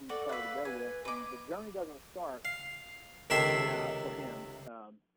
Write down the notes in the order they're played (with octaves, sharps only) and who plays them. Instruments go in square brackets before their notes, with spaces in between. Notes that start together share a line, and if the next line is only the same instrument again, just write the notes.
[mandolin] F#4 D5 [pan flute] A4
[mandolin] B4 E5 [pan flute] F5
[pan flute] B4 [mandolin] G#5
[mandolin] B4 D6 [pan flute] D#5
[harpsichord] F5
C#2 C3 D#3 A4 E5 C6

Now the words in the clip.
we decided to go with, and the journey doesn't start uh, for him um,